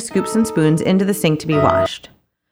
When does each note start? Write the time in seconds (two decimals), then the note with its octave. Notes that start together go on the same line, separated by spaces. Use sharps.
0.11 D#4 A4
1.51 F#2 D#4 A#4 E5 D#6 A#6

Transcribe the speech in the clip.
scoops and spoons into the sink to be washed.